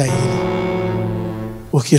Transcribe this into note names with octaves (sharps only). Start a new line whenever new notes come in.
A2 F3 F#3